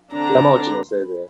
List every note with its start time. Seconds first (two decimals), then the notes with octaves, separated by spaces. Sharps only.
0.14 D3 C4 D4 A#5